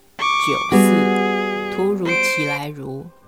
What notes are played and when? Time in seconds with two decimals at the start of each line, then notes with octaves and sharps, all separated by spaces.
0.19 C#6 D6
0.72 G3 B3 F#4 G#4
2.05 C5 D7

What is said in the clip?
九四。突如其来，如